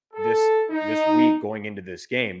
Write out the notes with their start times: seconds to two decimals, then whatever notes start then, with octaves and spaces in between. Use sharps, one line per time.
0.14 A4
0.70 D#4